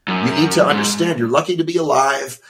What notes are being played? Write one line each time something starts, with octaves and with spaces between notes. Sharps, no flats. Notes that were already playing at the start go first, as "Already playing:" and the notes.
F#2
G#2